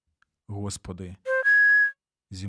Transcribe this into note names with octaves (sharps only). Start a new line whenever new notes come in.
C5
G#6